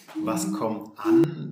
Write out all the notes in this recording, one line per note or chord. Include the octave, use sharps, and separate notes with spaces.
D#4
E4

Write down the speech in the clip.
Was mhm. kommt an?